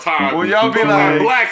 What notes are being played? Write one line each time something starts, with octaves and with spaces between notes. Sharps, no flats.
G2
G#2
C3
D3